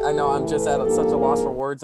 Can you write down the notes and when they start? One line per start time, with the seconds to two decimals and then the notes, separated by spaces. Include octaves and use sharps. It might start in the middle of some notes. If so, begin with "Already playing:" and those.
Already playing: G4 A4
0.13 A2 E3 A3
0.47 A4 B4
0.82 G#2 F3 A#3 D4 G4 A4
1.16 G#4 A#4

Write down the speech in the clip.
I know I'm just at such a loss for words.